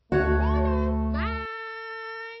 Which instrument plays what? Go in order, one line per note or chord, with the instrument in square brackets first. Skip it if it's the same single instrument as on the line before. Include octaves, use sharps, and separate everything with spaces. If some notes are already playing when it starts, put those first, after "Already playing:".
[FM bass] D2 [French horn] A3 [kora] F#4 C#5 F#5